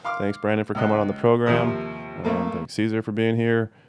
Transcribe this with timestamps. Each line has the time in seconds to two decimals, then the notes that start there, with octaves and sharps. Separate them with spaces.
0.05 F5 C6 D6 F6
0.75 C#2 D#5 F#6
1.46 D#2 C3 F3 A#3 C5 D#6
2.24 B1 A3 A#3 A4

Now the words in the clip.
Thanks Brandon for coming on the program. Um, thanks Caesar for being here,